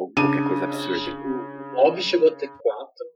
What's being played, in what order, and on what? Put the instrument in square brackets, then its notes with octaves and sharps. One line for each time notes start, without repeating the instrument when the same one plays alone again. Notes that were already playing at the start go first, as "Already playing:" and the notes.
[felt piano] C#3 D#7 [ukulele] D4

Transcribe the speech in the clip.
ou qualquer coisa absurda. O, o 9 chegou a ter 4